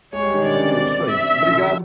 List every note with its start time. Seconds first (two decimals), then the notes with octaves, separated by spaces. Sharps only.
0.13 G#3 G#4 C#5
0.23 G3 G4
0.33 D#3 D#4
0.44 D3 D4 D5
0.54 C#4
0.65 C4
0.75 C4
1.07 E5
1.39 C#4
1.49 D3 D4
1.60 E3 E4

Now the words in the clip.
É isso aí. Obrigado,